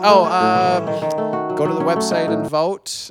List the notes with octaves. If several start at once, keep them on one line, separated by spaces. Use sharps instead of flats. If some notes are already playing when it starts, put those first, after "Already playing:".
Already playing: F#3 E4
A3
C#4
A2
E3
C#4
D#3
D#3
A3
F#4
F#3
F#3
C#4
A3
D#4
A2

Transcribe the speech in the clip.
Oh, uh, go to the website and vote.